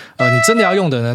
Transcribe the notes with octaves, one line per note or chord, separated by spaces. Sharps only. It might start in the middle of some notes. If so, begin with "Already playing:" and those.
E5
E5